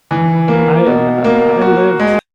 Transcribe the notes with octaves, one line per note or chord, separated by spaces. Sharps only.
E3
A#3
B2
A#3
F#4
G#3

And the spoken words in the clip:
I I lived